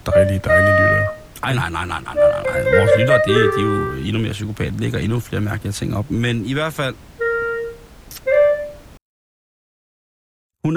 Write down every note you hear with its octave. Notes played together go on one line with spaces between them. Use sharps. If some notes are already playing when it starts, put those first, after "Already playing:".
D5
D#5
D5
C5
C5
A#4
D5
C5
D#5
G4
A4
G4
A#4
C5
D5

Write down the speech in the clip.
dejlige, dejlige lyttere ej, nej, nej, nej, nej, nej, nej, nej. Vores lyttere, de, de er jo endnu mere psykopat, ligger endnu flere mærkelige ting op. Men i hvert fald, hun